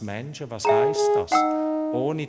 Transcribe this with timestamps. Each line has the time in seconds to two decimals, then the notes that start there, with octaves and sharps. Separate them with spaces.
0.65 G#4 E5 G5 A#5
0.96 G#4
1.32 D#4 F#5 G5 E6